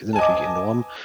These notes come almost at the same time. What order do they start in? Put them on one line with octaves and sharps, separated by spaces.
A5 G#5 D#5 D6